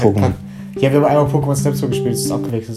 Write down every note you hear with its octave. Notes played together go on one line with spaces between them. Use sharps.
C#3
G3
G3
G3
G4
C#4
C#3
C#3
C#3
G3
G3
G4
G3
D4